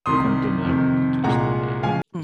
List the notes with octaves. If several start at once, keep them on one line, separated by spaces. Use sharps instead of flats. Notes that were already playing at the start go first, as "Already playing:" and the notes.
C2 C3 D#3 C6 D#6
F2 C3 D#3
C2 A#2 G#3 F#5 A#5
C#3 F3 G#3 F5 G#5